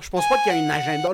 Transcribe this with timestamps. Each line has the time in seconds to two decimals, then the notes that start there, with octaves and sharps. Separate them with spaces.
0.19 G#5
0.50 F#5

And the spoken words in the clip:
Je pense pas qu'il y a un agenda.